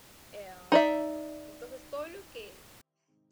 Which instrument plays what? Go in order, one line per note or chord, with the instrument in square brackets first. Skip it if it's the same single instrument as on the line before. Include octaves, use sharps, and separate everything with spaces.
[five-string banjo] D#4 D5 E5